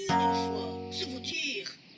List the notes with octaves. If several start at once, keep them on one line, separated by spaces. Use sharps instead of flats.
F#2 F#3 A#3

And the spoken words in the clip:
une une fois, c'est vous dire.